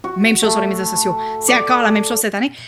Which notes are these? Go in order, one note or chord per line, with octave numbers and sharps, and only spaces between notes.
F#4
A3
D5